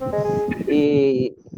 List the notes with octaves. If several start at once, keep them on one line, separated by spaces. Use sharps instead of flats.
C4
G#3
G#4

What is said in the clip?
Y,